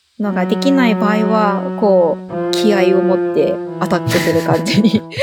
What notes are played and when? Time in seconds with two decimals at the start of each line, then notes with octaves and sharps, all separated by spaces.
0.27 F#3
2.31 F3
3.69 E3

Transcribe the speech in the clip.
のができない場合は、こう、気合を持ってアタックする感じに